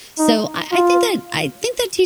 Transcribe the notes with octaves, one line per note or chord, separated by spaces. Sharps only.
D#4
F4